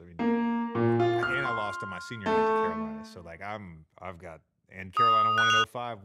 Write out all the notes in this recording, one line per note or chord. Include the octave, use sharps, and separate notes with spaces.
A#3
A#2
F4
F6
C6
A3
D#6
F#6
F7